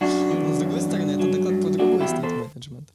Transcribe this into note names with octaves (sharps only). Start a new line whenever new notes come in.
F#2 D4 F#4
E3
F#2
G2
F#3
G2
F#3 D4 F#4
E4 G4
E2
A4 C5